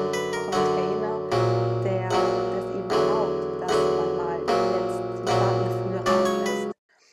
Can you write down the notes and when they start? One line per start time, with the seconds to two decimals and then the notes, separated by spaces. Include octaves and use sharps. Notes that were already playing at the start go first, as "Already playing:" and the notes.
Already playing: F#2 D3 F#3
0.14 B4
0.33 A#4
0.52 F#2 D3 F#3 F#5
1.32 A#1 A#2 F#3
2.11 A#1 A#2 F#3 F#5
2.90 E2 D3 F#3
3.69 E2 D3 F#3 F#5
4.48 A#1 A#2 F#3
5.27 A#1 A#2 F#3 F#5
6.06 C#2 C#3 F#3 D5
6.25 C#5
6.46 B4